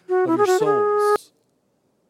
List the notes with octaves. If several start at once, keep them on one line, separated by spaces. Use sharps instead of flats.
F#4
E4
G#4
F#4
A4
G#4